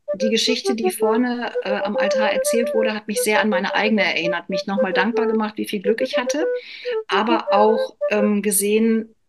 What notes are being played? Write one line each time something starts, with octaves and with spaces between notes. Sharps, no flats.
D5
C5
A4
G4
F#4
A4
B4
C5
D5
C5
D5
C5
D5
C5
D5
C5
D5
C5
B4
D5
C5
D5
C5
D5
D5
D5
C5
C5
B4
A4
B4
C5
D5
C5
B4
B4
A4
G4
E4
D5
C5
B4
C5
D5
C5